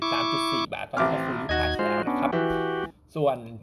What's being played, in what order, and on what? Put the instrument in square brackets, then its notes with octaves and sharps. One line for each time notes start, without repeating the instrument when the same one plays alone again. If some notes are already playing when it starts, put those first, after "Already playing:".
[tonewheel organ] E4 C#6 D6
[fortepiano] A1 D6 F6 [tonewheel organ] C4
[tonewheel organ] D#2 G#6 [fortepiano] D#4 F#4
[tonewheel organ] G#3 F4 C5
B3 C#4 D4
[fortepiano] E3 [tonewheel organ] F#4 G4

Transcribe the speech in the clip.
13.4 บาท ตอนนี้ก็ fully price แล้วนะครับ ส่วน